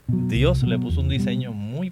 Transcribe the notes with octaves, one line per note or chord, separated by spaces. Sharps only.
B2 F#3
C2
B2 F#3
E2
B2 G3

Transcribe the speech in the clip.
Dios le puso un diseño muy